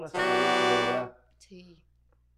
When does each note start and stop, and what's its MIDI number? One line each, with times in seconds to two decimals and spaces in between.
0.15 1.05 54
0.15 1.05 59
0.15 1.05 64
0.15 1.05 66
0.15 1.05 67
0.15 1.05 74